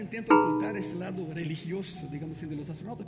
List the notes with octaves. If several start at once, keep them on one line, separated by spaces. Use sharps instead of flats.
D#4 G4 G#4 B4 A#5 B5